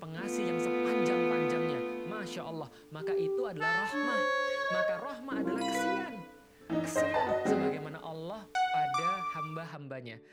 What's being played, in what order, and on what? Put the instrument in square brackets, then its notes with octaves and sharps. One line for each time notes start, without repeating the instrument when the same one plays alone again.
[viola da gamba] A3 B3 F4
[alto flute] G4
[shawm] A4 [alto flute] A5
[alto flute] D4 [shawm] C#5
[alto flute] C5
D#5
[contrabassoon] C2 [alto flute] C#4
[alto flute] F4
[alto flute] F5 [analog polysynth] B5 D#7
[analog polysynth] B4
[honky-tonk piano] E3 D#4
C5 D#5 A#6
B4 A5
F#4 D#5
G3 C4 F#4 G#4
[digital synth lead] F#5
D6